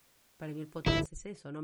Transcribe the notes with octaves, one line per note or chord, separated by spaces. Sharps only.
D1 G1 E4